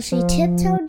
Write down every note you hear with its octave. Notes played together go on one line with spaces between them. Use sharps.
F3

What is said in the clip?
she tiptoed